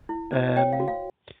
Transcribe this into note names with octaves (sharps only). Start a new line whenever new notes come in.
E4
C5
C#5 G5
F5
F#4
F5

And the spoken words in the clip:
Um,